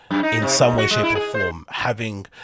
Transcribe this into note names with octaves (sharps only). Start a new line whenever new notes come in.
F#2
D#4
C3
G#2
F#4
G#3
E4
G#4
C5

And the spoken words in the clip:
in some way shape or form having